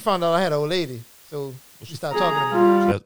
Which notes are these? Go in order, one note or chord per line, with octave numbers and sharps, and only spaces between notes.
G#4 A#5
G3 F4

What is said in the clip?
found out I had an old lady. So She stopped talking to me. That,